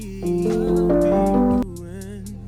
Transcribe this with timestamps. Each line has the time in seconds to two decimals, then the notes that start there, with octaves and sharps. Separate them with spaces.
0.22 F3
0.45 A3
0.67 F3
0.90 D4
1.12 G3
1.34 B3